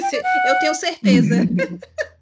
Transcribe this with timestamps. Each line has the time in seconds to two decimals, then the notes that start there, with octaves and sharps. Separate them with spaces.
0.02 G5
0.12 D5
0.23 F#5